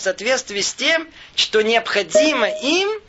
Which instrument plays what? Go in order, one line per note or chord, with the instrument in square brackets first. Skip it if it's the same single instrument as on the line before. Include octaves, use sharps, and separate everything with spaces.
[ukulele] D#5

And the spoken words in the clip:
соответствии с тем, что необходимо им